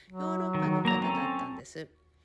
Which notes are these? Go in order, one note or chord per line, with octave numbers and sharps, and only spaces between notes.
F#3
D#3
A#3 A#5
C4 C#4 A4